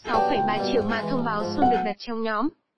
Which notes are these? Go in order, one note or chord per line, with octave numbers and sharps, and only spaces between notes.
F#3 B3 D4 G4 G5
C#2 G5
B2 G3 A#3
G#2
E3 G#3
A1
G#2 F3
B1 F#5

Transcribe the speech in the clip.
6,3 triệu mã thông báo xuân được đặt trong nhóm.